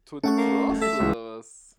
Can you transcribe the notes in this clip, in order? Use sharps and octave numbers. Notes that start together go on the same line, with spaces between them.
A3 C#4 F#5 C#6
A#3
A4 E5
C#2 E3